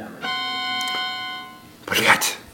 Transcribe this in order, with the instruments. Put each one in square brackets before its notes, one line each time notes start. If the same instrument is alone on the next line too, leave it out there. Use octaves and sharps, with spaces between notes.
[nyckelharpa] F#5 C6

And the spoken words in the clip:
Блять,